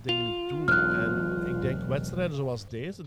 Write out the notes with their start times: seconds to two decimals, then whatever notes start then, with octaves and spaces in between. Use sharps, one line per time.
0.09 F4 F7
0.68 E1 B1 F6 F#6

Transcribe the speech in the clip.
dingen niet doen. En ik denk wedstrijden zoals deze,